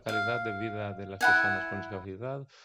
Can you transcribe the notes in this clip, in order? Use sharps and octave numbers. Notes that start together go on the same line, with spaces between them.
F5
E4 F#5 G#5